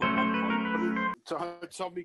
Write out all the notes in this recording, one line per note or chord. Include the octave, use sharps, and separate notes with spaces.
F#3 A3 C#4 C5
C5
B4
A#4
B4
C5